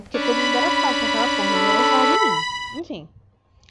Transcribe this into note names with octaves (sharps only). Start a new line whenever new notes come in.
C#4 D4 B5
A4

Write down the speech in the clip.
Porque todo mundo era falso naquela porra, ninguém gostava de mim. Enfim.